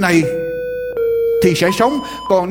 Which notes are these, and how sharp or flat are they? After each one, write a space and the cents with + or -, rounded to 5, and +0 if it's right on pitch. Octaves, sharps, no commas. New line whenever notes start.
B4 +10
A#4 -15
B5 +35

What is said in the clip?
này thì sẽ sống. Còn